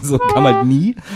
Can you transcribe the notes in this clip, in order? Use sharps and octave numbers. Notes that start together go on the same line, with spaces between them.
B4
G#4
G4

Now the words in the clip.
und so kam halt nie.